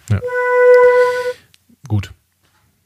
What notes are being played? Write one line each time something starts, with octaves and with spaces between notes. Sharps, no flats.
B4